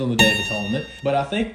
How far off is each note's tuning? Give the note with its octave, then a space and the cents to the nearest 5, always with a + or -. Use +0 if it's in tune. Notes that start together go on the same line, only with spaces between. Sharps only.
A#5 -15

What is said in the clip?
on the Day of Atonement. But I think